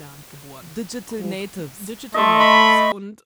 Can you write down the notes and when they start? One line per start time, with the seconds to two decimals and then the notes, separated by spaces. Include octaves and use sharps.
2.14 A3 D#5 C6
2.40 B5